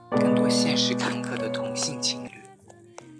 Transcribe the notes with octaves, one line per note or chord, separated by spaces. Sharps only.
B2 G#3 B3 D5
C#5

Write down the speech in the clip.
更多现实坎坷的同性情侣。